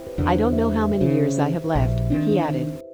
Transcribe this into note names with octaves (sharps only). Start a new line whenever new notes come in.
E2 D3
C#3
A#1
D#3 C4 D4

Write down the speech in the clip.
I don't know how many years I have left, he added.